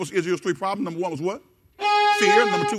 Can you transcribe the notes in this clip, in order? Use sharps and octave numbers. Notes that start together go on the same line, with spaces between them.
G#4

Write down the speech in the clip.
was Israel's three problems? Number one was what? Fear. Number two